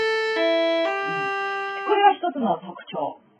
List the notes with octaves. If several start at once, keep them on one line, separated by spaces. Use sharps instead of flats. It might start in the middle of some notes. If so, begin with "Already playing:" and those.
Already playing: A4
E4
G4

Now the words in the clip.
うん。これは一つの特徴。